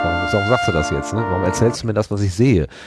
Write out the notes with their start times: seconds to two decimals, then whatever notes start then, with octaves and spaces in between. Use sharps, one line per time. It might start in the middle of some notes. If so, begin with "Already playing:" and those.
Already playing: A3 D4 F4 F5
0.68 A3 D4 F4
1.14 A#4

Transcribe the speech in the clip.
Warum, warum sagst du das jetzt? Ne? Warum erzählst du mir das, was ich sehe?